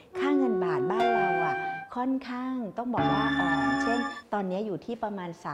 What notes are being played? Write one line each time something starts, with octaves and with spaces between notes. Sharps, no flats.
F#4
F5 G5
D2 C#4 D6 A6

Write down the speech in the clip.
ค่าเงินบาทบ้านเราอะ่ะค่อนข้างต้องบอกว่าอ่อน เช่นตอนนี้อยู่ที่ประมาณ